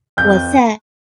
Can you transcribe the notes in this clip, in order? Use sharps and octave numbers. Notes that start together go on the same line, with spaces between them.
F2 G6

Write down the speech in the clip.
我在